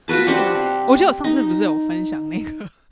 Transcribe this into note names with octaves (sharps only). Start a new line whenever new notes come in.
F4 F#4 B4 A5
C4 D4 G4 F#5
D#4